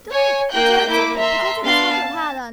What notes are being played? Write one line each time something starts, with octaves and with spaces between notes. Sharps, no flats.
C#5 G#5
A#3 G5 F#6 G6
A#3 E4 D6
E5 A#5 C6
B3 D4 F5 C6
A5